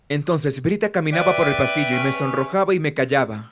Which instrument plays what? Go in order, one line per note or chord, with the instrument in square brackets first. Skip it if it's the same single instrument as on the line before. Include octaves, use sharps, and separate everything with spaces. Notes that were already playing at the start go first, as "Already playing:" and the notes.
[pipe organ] B4 E5 G5 [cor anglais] D5
[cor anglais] C#4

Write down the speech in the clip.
Entonces Brita caminaba por el pasillo y me sonrojaba y me callaba.